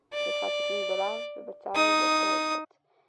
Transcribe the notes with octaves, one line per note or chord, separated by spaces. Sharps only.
D5
D#4 D#6